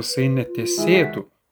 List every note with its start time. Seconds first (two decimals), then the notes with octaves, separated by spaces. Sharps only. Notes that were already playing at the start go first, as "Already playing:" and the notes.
0.08 B4
0.28 B4
0.46 F4
0.77 D#3 G#3 E4
0.94 F#4 B6